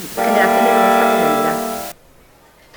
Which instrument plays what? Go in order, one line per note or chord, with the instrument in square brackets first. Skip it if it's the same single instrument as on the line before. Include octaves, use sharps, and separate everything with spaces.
[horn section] G3 A#3 E4 A4